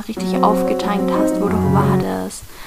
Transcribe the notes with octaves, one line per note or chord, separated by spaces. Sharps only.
F#3
C4
F#4
C#5
F#3
C4
D#4
F#3
F#2
C#3
F#3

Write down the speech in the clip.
richtig aufgetankt hast, wo doch war das?